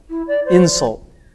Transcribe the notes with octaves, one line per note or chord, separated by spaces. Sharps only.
E4
D5
C5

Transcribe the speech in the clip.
insult